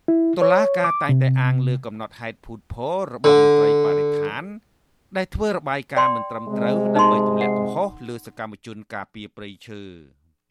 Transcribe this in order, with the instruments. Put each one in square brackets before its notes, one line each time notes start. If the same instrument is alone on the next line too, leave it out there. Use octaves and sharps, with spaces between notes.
[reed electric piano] E4
C#5
D6
C3
[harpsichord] D3
[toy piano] D5 G5 C6
[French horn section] C3 G#3
[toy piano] D#4 C6
F#5